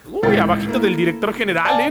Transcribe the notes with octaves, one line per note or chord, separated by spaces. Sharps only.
G#1 C#2 A2 G5 A6
A3 A#3 E4
D5 F5 G#5 A5